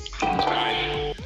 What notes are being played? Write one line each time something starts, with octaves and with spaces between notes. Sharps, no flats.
D3 E4 G4
G4
F4 A4